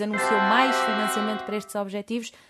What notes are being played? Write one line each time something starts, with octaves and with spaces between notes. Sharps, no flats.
C4 F#4 G4 C5 E5 F5 A5 E6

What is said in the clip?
anunciou mais financiamento para estes objetivos,